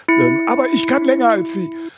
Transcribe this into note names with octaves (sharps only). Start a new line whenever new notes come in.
E4 C#7